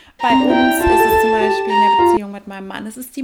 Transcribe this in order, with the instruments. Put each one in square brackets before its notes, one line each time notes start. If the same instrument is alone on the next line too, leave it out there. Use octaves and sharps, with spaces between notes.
[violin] A#5
[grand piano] C4
D4
[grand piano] E4 [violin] G5
[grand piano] F4 [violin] A5
[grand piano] G4
A4
A4
G4
[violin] A#5
[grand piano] F4